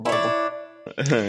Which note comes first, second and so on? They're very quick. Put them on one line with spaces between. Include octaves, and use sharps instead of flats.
E4 C#5 D4